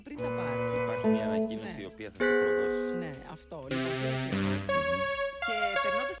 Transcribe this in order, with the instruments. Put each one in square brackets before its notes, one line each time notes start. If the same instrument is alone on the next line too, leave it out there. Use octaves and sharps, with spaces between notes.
[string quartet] A#2 B4
[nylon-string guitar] A3
[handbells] B3 G#4 C5 F#6 B6
[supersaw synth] C3
G2
C#5
F5
C#5